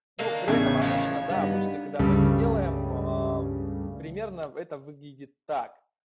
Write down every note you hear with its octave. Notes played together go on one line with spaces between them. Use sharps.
D#3 A#3 D4
A1 C#3 B3 E5 G#5 G#6
D#3 F3 C#5 F5
G2 G3 B3 D#4
C#2 G2 C#3 G3 A3